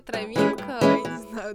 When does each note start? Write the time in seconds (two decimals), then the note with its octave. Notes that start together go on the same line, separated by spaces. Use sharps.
0.13 G2
0.36 E3 G#3 C#4 E4
0.58 G2
0.81 E3 G#3 C#4 E4
1.05 E3